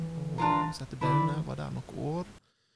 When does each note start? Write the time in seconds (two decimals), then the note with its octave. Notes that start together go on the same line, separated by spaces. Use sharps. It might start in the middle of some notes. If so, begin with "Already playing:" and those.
Already playing: E3
0.38 D4 F4 A#4
1.01 D3 E4 A4 D5
1.22 E3